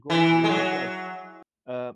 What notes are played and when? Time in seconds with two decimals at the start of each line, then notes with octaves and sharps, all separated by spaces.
0.10 E3
0.44 G#3
0.49 F#3